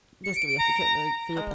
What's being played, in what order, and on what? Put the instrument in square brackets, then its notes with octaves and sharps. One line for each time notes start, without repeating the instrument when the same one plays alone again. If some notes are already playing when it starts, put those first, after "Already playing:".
[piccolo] C#7
D7
D7
A#5